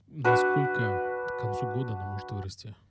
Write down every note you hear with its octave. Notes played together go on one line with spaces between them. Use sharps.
D4 F#4 B4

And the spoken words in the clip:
Насколько к концу года она может вырасти?